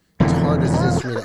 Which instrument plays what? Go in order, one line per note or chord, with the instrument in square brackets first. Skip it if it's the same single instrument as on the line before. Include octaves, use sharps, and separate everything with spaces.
[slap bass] E1 F2 D3 E3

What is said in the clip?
as hard as it is oh. for me to oh.